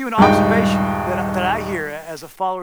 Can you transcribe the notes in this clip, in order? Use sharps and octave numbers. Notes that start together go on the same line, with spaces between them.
D#1 G2 G#3 D#4 G5